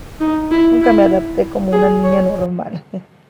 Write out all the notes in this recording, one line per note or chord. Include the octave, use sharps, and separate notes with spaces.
D#4
E4
E4
G#4
C#5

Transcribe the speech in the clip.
Nunca me adapté como una niña normal.